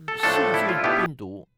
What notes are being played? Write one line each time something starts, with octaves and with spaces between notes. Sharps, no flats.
A4
A2 F3 A3 D4 A4
E4
F4
B2 B3 E4 G4